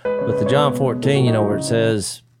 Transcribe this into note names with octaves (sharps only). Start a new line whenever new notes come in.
G#3 B4
C#3 C#5
B4
G#3
C#5
B2
B4
B2
G#3
A2 A4
F#3 F#4
D#4
F#3 E4
C#3 D#4
E3